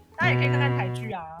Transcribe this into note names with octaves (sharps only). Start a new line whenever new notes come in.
B2